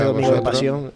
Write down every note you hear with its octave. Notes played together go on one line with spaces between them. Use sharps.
A#2 F4 C5 G5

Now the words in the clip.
este domingo de pasión